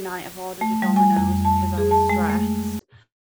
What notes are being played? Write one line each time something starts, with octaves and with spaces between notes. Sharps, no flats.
A3
G3
G#5
F2
A5
G#4
A5
G#3
A3